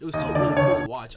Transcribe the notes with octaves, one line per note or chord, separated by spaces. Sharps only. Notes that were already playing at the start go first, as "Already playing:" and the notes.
D#2 D#5
D3 D5
D3 C#5